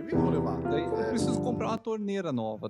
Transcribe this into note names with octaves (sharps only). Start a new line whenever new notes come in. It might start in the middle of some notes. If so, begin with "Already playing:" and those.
Already playing: E4
E2 C3 E3
F4
A4
G2 D3 F3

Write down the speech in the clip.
Por que, eu vou levar? Daí eu preciso comprar uma torneira nova.